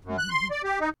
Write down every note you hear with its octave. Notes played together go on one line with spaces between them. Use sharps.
F#2
F#6
C6
D5
G4
D#4